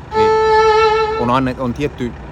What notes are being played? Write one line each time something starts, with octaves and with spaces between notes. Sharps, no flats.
A4